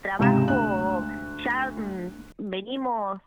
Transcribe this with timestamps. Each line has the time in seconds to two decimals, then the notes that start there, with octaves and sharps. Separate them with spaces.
0.19 C#2 G#2 C3 A#5 E7
0.48 D2 F#6